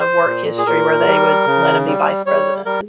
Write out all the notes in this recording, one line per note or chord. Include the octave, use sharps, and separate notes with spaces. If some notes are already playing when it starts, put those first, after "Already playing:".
Already playing: C5
A#2
G#4
A#2 A#4
G3
C#3
G3
G3 C#5
G3 A#4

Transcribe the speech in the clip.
of work history where they would let him be vice president because